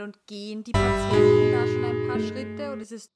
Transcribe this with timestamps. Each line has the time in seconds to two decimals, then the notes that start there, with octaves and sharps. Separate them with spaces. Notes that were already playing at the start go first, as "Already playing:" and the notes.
0.74 G#1 G2 G3 E5 B5
1.11 A#2 G#3 D#4 F#4 G#4 B5
2.15 A3